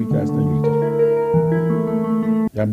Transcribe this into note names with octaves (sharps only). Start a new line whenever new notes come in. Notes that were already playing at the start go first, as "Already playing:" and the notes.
Already playing: A3
D3
A3
A3
A#4
E4
A#4
A#4
E3
E4
A3
A3
A3
A3